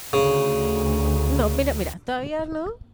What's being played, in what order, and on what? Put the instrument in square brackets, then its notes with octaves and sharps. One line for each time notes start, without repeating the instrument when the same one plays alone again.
[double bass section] D2 [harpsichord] C#3